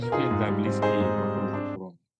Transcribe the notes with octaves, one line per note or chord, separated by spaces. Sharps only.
A#4
D#4 F4 G#4
G#2
G3
C4
D#4 G#4 C5
G#2
G3
C4
D4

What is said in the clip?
стиль, да, близкий, похожий к Роме.